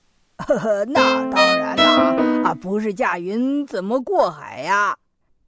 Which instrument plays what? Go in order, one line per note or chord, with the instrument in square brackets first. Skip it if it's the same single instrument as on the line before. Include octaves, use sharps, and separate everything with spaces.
[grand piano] A3 C4 [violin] C5
[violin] D#5
[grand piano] B3 D#4 [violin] E5
[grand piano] C4 E4
B3 D#4